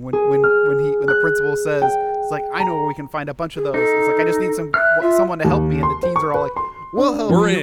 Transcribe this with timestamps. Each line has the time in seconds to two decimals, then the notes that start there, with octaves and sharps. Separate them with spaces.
0.13 G#4
0.43 F6
1.08 F#6
1.82 G5
2.60 A#5
3.56 G#4
3.74 D#4 A4
4.74 E5 F6 F#6
5.02 F4 E5
5.44 D#2
5.83 C6
6.03 C5
6.16 C#6
6.34 B4
6.56 C6
6.97 D4
7.29 F3